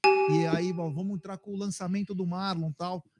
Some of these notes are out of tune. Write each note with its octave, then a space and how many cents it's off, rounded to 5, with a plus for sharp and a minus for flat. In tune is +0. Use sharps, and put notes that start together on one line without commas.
G4 -20 G#5 +0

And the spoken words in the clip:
E aí, vamos entrar com o lançamento do Marlon tal.